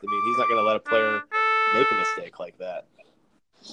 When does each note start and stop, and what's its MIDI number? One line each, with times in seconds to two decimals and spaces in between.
0.08 0.72 86
0.87 1.18 62
1.33 2.14 69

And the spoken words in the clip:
I mean, he's not going to let a player make a mistake like that.